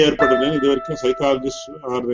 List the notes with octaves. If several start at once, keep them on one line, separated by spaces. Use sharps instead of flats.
E5 E6 A6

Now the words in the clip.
ஏற்படுதுன்னு இது வரைக்கும் சைக்காலஜிஸ்ட் ஆர்